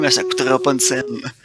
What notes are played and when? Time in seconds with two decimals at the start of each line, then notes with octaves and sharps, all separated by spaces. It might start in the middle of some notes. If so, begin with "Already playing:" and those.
Already playing: F#4
0.58 F#4
0.78 F#4
0.98 G#4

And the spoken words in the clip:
mais ça coûtera pas une scène.